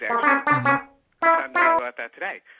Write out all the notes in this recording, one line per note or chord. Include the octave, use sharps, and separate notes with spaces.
A#3
D4
C#4
D4
C#4
E4
F4
E4